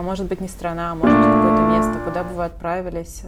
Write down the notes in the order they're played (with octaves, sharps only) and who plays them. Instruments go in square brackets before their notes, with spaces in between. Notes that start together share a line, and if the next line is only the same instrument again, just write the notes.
[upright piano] A#2 D4 [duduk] A3